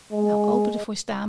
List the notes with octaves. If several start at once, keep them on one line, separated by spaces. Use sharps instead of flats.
G#3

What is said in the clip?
nou, open ervoor staan.